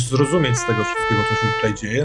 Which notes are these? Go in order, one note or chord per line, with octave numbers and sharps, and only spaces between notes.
A4
F4
A4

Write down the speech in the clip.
zrozumieć z tego wszystkiego, co się tutaj dzieje,